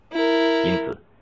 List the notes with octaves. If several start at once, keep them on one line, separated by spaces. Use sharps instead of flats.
E4 A#4